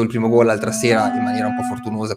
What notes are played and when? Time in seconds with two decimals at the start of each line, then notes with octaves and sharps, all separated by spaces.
0.12 A3
0.57 A3
0.90 C4
1.02 B3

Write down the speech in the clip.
il primo gol l'altra sera in maniera un po' fortunosa